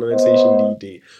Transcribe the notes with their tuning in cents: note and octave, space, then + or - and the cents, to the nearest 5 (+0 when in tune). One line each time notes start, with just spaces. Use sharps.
B3 +0 C5 +15 D#5 +25